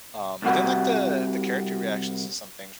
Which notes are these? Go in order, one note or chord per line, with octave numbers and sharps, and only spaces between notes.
C2 C3 F#4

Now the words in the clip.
Um but then like the the character reactions to some things